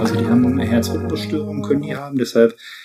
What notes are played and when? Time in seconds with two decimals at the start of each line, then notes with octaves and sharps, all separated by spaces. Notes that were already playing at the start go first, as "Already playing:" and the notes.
Already playing: G#2 F#3 A#3
0.08 A#4
0.25 G#4
0.42 F#2 F#3 A#3
1.12 G#2 G#3
1.81 D#3 G#3